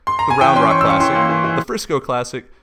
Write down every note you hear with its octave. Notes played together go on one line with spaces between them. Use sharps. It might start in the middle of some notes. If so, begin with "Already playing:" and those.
C6
A#5
G#5
E3 G5
C#4 C6
C#4 C#6
E6
C#4 C#6
E3 C6
A#3
E3
E3